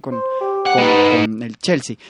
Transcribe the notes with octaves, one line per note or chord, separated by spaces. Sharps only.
C5
G4
F#5
G#3 D#4 B4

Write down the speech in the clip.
con con, con el Chelsea.